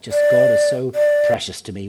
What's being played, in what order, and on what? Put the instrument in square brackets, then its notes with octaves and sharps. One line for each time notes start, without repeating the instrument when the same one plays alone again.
[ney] D5
D5